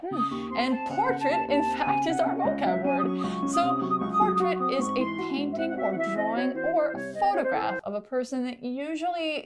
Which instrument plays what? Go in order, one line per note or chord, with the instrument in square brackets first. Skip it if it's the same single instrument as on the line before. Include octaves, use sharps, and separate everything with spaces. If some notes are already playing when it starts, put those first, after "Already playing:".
[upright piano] C#3 [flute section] D#6
[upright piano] D#2 [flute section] C#6
[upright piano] C4 [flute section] C6
[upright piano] C4 [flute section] A5
[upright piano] C#3 [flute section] F#5
[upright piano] C#3
[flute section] A5
[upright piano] D#2
[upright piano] D#2 [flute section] A5
[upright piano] C4
[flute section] G#5
[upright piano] C#3
[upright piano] C3 [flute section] F#5
[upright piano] C#4
[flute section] D#5
[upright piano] C#2
[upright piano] F#3 [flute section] E5
[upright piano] C#4 [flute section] G#5
[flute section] D#6
[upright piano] F#3 [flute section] C#6
[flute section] D#6
[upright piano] C#2 [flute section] C#6
[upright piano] C#4
[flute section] D#6
[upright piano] C3
[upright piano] F#3 [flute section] C#6
[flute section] D#6
[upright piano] C#2 [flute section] C#6
[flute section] D#6
[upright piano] F#3
[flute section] D#6
[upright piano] F#4 [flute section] C#6
[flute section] C#6
[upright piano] C4 [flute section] D#6
[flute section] D#6
[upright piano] G#2 [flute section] C#6
[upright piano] E3 [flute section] C6
[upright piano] F#4
G#2
[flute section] E5
[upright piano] C4 [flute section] F#5
[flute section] F#5
[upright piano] F#4 [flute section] E5
[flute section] F#5
[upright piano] E3 [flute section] E5
[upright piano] C4 [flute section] D#5
[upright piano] F#4 [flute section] C#5
[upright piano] E3 [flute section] C5
[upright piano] E3 [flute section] C5
[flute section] C5
[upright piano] C2 [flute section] C#5
[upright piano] C4 [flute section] D#5
[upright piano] C4 [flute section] C#5
[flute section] C5
[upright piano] E3 [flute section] A4
[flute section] C5